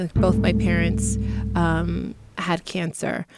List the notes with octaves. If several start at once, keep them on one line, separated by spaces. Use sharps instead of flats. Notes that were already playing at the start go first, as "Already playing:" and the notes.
C2 G#2 A3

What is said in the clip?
Like both my parents um, had cancer.